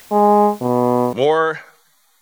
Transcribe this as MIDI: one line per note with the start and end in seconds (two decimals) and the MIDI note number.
0.11 0.51 56
0.62 1.11 47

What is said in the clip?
more